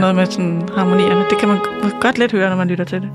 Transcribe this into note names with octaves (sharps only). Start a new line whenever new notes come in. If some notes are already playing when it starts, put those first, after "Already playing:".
G#3
G#4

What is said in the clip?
noget med sådan harmonierne. Det kan man godt lidt høre, når man lytter til det.